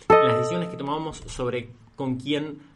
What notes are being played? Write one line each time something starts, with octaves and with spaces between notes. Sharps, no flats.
A4 D#5